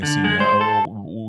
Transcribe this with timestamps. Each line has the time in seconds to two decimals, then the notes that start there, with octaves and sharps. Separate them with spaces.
0.03 D3
0.24 G#3
0.40 C5
0.61 A4